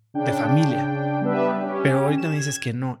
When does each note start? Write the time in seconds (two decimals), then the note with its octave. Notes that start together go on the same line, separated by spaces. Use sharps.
0.14 C#3 D4 G5
1.21 G3 B3 D4 G4 B4 E5
1.61 C#4 G4
2.18 E7
2.36 G#6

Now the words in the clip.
de familia. Pero ahorita me dices que no.